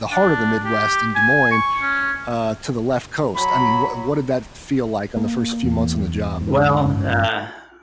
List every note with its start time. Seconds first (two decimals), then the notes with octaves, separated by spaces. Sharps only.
0.12 D4
0.65 G4
1.16 G#5
1.52 C#6
1.82 C#4
3.35 F#3 B5
5.16 A#3
5.64 E2
6.41 G#2
6.86 A1 G2 C#4